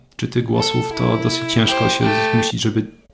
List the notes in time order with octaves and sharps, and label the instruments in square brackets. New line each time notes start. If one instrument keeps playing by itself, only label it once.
[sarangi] A4
E4
[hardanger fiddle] G4 C5
A3 G4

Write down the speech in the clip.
czy tych głosów, to dosyć ciężko się zmusić, żeby